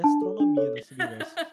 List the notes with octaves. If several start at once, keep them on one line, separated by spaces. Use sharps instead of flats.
D4 A5
A4 C#5
D4
A4 C#5